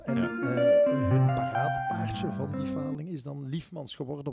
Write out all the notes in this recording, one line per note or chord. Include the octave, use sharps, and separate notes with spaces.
A#3
F4
C#4
D5
C4
C3
F5
G5
A2
G2
C4